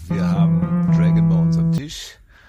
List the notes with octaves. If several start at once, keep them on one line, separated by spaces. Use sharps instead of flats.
F3
E3
F3
E3